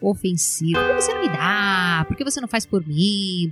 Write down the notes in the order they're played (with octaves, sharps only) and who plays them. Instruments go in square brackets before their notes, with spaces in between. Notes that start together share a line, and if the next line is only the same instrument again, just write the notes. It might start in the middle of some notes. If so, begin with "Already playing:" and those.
[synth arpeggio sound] E2 G#4 D#6 [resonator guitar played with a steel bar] B3 [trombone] G4 [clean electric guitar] C5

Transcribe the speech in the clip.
ofensivo. Por que você não me dá? Por que você não faz por mim?